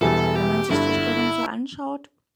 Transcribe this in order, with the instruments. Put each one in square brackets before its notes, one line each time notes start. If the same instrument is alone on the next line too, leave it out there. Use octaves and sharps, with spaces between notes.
[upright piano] E1 E2 E3 G3 E4 [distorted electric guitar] A4
[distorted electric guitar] G4
[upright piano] G1 G2 D3 [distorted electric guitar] E4